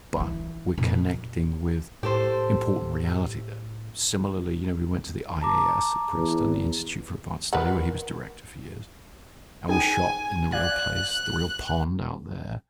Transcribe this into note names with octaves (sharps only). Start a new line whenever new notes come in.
E3 E4
F2 A#2
A2 G4 A4 C5
A5 A#5 D6
E2
A#4 B4 F#5
D#4 G#4 G5 G#5
D5 F5 F#6 G#6